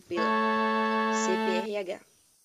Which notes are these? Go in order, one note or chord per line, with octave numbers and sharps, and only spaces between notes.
A3 C#5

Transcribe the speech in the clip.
pela CPRH.